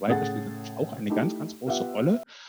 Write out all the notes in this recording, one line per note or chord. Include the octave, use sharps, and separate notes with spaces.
A2 C#3 G#4 A4 F#5 A6
A3 D#4 E4 G4
B3 F4 G4 E5 F#5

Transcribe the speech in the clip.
weiter, spielt natürlich auch eine ganz, ganz große Rolle.